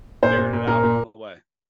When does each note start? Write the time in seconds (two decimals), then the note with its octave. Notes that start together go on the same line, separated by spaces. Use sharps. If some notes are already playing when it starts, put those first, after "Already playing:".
0.23 A#2 C5
0.38 A#2
0.53 A#2
0.67 A#2 A#4
0.83 A#2